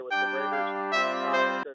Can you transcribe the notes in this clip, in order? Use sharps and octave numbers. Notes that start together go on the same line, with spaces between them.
G3 D4 G4 G5
F5
G3 C4 F4 E5
C5